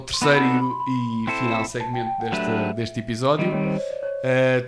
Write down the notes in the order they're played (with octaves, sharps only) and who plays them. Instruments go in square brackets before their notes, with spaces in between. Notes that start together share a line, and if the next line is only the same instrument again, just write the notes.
[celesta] C6
[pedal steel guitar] B3 D#4 F#4 A4 D5 [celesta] B5
[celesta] B5
B5
B5
C6
B5
[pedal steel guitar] C4 E4 A4 C5
[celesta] A5
G5
G5
F#5
[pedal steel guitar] F#3 A3 D4 G4 B4 [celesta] E5
[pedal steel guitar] D#3 G3 C4 [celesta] D#5
[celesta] C#5
C5
C#5
D5
C#5